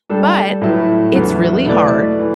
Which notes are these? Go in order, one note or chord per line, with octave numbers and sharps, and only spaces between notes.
G3 D4 A4
A2 F#3 A3 E4 B4
E2 D3 F#3
B2 A3 E4 B4 D5
E3